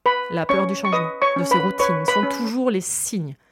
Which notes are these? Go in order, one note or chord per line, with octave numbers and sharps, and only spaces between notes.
B4 B5
C#4 C#5 C#6
C#6
B4 D#5 D#6
C#5 C#6
C#4
B4 B5
B4 C#5 C#6
B4 B5
C#4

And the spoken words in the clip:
La peur du changement, de ses routines, sont toujours les signes